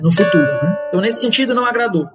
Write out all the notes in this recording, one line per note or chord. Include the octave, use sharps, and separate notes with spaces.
D4 C#5